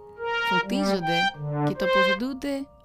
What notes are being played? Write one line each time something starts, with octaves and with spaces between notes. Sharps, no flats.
A#4
G3
G5
D3
C5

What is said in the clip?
φωτίζονται και τοποθετούνται